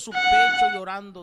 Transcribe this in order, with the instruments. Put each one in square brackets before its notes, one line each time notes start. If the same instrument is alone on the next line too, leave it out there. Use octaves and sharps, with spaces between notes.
[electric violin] F#5